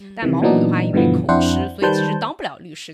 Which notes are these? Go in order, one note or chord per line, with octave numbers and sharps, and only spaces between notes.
C3 D#3 E3
A#2 E3 F#3 B3 D4 D#4
G2 B2 D3 E3 F3 B3
F2 C4 D4 E4 C5 F#5
D#3 G3 B4 C5 A5 G6